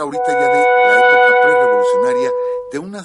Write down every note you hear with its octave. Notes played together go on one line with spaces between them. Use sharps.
B4 F#5